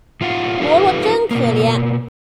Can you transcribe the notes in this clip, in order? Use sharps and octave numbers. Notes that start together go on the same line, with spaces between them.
A2 F4 F5 F#5
D#4 F4 G4 A4 B4 F5
B2 A#3